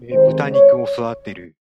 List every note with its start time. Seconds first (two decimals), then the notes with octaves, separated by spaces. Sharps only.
0.12 C3 D#3 G#3 C5
0.53 C#5